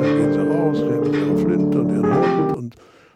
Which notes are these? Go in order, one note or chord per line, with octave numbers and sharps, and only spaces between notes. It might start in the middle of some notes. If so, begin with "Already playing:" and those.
Already playing: D3 C5
G3 A#3
D3
G3 A#3
D3 G#4
F#3 A3
D3
F#3 A3
G#4
C3 G4
D#3